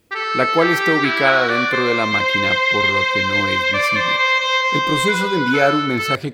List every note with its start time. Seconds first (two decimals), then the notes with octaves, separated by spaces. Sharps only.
0.11 G4
0.15 A4
0.60 G4
1.05 E4
1.28 F#4
1.50 D5
1.72 C5
3.74 D5
3.96 C5
4.18 C5
4.40 C5
4.62 C5
5.08 B4
5.53 A4
5.98 A4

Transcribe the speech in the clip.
la cual está ubicada dentro de la máquina por lo que no es visible. El proceso de enviar un mensaje